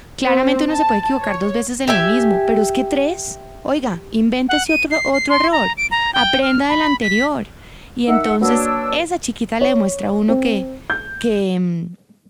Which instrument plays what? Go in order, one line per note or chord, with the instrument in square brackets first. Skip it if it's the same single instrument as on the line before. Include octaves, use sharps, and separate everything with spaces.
[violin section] C4
A5
C#5
[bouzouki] G4 E5 G#5
[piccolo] F#5
D#7
C7
C7
C6
A#5
D7
A#5
G5
F6
B5
B6
[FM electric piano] D#4 A#4 [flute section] E5 F#5 E6
[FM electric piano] A#3 F#4 B4 [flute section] D4 C#5 E6
[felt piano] C#5
C4
G6